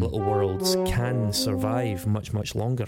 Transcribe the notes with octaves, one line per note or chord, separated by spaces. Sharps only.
G4
F#3
G#2
C4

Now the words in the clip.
little worlds can survive much much longer.